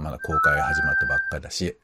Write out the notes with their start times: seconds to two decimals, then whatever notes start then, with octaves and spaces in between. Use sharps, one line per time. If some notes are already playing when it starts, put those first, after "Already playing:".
0.21 G6
0.32 E6
0.43 F#6
0.54 G5
0.66 G6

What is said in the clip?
まだ公開始まったばっかだし。